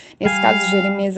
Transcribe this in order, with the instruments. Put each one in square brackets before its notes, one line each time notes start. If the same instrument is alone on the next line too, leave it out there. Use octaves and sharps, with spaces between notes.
[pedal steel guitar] G3 G#5 [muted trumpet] F5